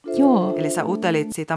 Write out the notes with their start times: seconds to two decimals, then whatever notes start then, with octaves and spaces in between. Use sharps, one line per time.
0.04 D4 F4 A4 C5 E5
0.40 D4 F4 A4 C5 E5
0.77 A3 D4 A4
1.13 A3 D4 A4